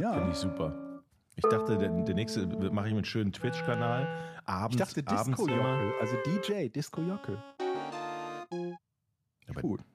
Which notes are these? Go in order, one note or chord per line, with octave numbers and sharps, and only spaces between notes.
F2 C#4 D5
A3 A4
E3
G4 A4 C5
C#4
C#4 D#4 F#4 G5
D3 A#3 D#4
F4 A5 D#6
F3 G#5